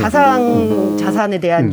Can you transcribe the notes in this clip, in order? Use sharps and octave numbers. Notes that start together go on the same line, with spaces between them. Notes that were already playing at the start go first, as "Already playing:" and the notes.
F#2
G#2
G#2
G#2